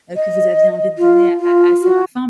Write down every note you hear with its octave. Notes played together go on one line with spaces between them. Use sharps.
D#5
F4
F4
F#4